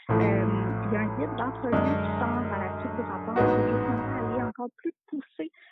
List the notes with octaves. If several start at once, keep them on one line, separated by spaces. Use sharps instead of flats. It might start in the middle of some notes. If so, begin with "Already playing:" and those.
A1 A2 F3 A3
F#2 D3 G#3 D4
A1 G#2 G#3 B3 F#4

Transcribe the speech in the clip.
il y a un guide d'entrevue qui sort à la suite du rapport pour justement aller encore plus pousser